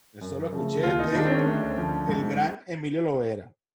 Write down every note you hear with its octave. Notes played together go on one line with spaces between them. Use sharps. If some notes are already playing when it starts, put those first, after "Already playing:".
F#2
C#3 F3 A3
D#2 F4
D#4
D#3 G#3 D4
C4
C#4
D2
D3 F3
G#2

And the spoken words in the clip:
Eso lo escuché de el gran Emilio Lovera.